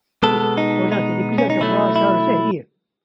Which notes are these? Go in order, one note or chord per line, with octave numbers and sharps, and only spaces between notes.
B2 G#3 B3 A4
D#4
D#4
C#4
D#4
B2 F#3 A3 E4
E4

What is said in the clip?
Hiç böyle. Hocam sesi güzelse bağır çağırırsa iyi.